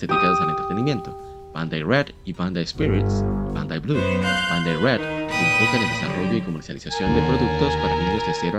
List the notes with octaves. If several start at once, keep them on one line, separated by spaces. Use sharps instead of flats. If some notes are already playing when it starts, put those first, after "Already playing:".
G4 D#6
G1
F#2 B3 B4 C5
F5 C6 F#6 G6
B4
D#3 D#4
A#2 B4 G5 D#6
D3 F#3 G4
A#4 G#5
D#2 D3